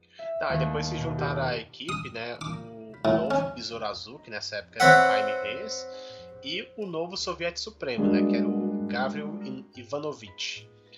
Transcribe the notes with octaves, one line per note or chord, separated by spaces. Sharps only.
E5
D#2
A3
B2
G4
D#6
D6
A2
C#4
C4 B4 C#5 E5 F#5
G3 G#3 A#3 D4 F#4 G#4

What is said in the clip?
Tá, e depois se juntaram à equipe, né, o, o, novo Besouro Azul, que nessa época era o Jaime Reis, e o novo Soviete Supremo, né, que era o Gavril Ivanovich.